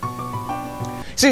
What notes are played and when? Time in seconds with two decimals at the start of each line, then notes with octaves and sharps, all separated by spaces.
0.03 B2 C#6
0.18 B2 D6
0.33 B2 B5
0.49 D4 G5
0.65 D4
0.80 B2